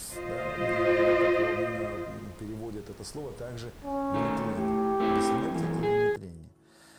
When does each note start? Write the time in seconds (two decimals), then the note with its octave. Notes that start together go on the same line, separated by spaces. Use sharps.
0.11 F4 C5 D#5
3.85 C#4
4.14 D#3 A3
4.57 A2 G4
5.00 A3 C4 E4
5.51 F#2 E3
5.83 G#4